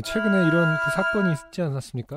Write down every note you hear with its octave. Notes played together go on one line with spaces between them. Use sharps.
E4 F6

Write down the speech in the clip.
최근에 이런 그 사건이 있지 않았습니까?